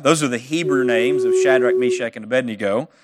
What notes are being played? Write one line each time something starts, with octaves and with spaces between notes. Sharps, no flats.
F#4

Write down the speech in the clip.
Those are the Hebrew names of Shadrach, Meshach, and Abednego.